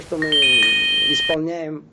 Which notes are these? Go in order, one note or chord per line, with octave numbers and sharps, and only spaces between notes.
A#6
G7
D#7
G7
A#6